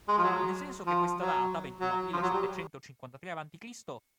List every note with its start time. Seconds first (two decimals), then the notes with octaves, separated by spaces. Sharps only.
0.08 G#3
0.18 F3
0.23 F#3
0.86 F3
1.19 F#3
1.80 F#3
2.13 F3
2.22 F#3
2.34 G3